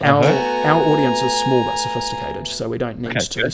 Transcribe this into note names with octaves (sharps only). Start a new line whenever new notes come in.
A3 B3 F#4 G#5 A#5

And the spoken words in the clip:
Our our audience is small but sophisticated, so we don't need Okay, to good.